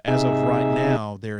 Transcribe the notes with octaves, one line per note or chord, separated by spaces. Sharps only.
C3 D#4 G#4 E5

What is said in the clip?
as of right now, there